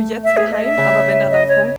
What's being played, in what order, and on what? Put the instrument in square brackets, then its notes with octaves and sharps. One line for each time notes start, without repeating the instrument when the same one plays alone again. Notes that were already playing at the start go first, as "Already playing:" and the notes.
Already playing: [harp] A3
[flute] E5
G#4
D#5
E5
[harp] C#3
[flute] D#5
C#5